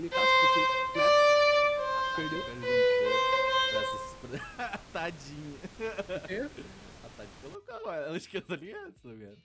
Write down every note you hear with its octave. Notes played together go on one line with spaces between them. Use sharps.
C5
D5
C5
B4
C5
C5